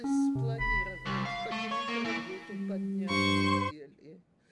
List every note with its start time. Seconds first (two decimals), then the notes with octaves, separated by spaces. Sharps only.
0.04 C#4
0.35 C3
0.60 E1 B5
1.06 C2
1.25 F5
1.51 A3
1.71 C#5
1.88 A#3
2.05 E3
2.52 G3
3.09 G2 C5 C#6